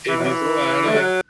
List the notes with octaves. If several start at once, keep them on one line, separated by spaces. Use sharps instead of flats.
E3
F#3
E3
A3
F#3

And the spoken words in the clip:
e di trovare